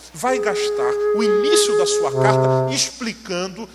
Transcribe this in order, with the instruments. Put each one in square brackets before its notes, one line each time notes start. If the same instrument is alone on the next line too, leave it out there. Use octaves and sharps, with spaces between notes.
[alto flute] G#4
[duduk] C3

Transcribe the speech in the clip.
vai gastar o início da sua carta explicando